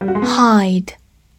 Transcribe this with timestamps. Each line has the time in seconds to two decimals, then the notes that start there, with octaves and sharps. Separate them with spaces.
0.01 G3
0.08 F#4
0.15 G#3
0.22 B3